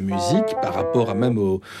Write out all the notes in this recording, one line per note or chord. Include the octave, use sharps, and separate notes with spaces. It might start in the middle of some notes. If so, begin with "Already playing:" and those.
F3
A3
C4
E3
A#2